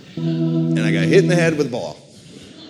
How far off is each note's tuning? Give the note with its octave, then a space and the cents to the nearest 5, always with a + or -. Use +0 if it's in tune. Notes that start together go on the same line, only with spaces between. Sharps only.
E3 -35 B3 +5 E4 +0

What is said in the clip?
and I got hit in the head with a ball.